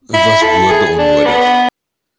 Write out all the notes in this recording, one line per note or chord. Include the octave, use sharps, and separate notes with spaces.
E4
A4
G#4
D4
B3